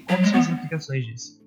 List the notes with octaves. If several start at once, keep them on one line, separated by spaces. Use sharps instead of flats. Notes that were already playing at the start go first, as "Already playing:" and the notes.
F#3
G#3
B3